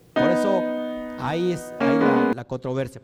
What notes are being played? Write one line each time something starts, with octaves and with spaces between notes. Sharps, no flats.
B3 D#4
A#3 C#4
G#3 B3
B3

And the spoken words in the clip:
Por eso ahí es ahí la, controversia.